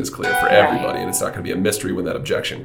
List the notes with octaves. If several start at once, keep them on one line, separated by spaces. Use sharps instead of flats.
G4 B4 F#5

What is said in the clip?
is clear for everybody, and it's not going to be a mystery when that objection